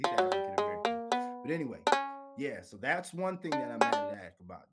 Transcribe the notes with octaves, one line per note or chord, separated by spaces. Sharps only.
F3
F#3
G3
G#3
A#3
B3
D4
C#4
D4
C#4
D4